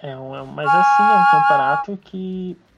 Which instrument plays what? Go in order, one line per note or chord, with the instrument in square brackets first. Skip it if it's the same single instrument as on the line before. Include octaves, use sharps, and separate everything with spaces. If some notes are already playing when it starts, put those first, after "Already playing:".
[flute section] G#5 C#6 F6